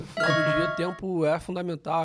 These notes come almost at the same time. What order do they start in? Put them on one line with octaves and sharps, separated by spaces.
E5 F6 G#6 D#5 C#6